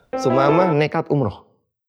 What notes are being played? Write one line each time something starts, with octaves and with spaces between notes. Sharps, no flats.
C4
E4
A4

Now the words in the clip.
Sumama nekat umroh.